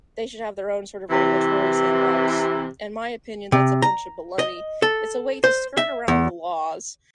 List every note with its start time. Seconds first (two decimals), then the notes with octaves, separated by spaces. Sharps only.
1.10 C3 E3
3.52 C3
3.82 A#5
4.39 D#5
4.82 A4
5.44 C5
5.77 E5
6.08 E2